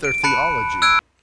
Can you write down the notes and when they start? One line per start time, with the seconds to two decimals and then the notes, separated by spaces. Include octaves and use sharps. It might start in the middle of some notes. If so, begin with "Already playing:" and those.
0.04 D7
0.24 A5 B5 F#6 C#7
0.82 E6 F#6 G#6 D7